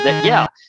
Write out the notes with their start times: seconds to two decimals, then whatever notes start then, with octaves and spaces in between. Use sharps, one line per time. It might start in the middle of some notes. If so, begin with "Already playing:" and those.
Already playing: G#4
0.08 D#3
0.24 D#3